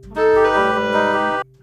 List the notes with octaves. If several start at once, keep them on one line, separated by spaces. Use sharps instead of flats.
D#4 A4
G4
B4
G3
G3
D#4
G4